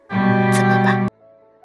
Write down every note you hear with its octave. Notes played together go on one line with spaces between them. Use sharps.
B2 G3 G4